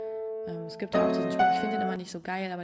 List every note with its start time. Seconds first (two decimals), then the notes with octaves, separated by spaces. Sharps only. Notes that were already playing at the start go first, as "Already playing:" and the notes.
Already playing: A3
0.93 F#3 A3 C4 D#5
1.39 F#5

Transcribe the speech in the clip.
Ähm, es gibt da auch diesen Spruch, ich finde ihn immer nicht so geil, aber